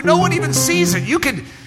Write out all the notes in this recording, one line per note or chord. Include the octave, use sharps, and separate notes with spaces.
F3 F4
C3 G4
C3 G#4
C4 C5
F3
C3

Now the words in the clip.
No one even sees it. You could